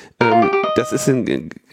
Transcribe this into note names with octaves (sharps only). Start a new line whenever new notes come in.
A#4
F4
G4
G4
D#5